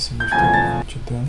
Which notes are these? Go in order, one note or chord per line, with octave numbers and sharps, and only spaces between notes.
G6
E2 C#3 F3 A3 G#5 G#6
G#6
A5 A6